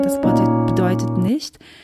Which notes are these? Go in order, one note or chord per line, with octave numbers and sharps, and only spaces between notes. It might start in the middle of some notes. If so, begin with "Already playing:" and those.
Already playing: C#4 C#5
A#2 A#3 D#4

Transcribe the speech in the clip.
Das bedeutet nicht,